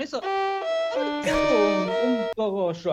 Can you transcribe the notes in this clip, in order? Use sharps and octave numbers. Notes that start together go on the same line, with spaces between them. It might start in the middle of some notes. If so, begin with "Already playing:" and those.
G4
E5
D4
D#4 D5
A#4 E5